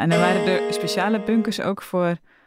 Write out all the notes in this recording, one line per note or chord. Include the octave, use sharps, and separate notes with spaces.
G#3 A#3 G#4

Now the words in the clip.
En dan waren er speciale bunkers ook voor